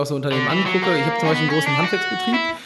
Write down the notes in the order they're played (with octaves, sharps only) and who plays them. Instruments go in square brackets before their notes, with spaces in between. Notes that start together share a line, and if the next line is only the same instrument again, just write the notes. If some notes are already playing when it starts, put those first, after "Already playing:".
[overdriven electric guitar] D3
E3
F#3
A#3
C#4
B3
C#4
D4
F#4
E4